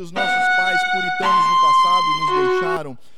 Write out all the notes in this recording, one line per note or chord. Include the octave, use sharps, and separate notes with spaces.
F#5
C6
F#4